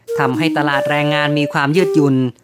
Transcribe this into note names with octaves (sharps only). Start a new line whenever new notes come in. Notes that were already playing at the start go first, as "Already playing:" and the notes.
A#4
D#4
D5
G4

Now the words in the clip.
ทำให้ตลาดแรงงานมีความยืดหยุ่น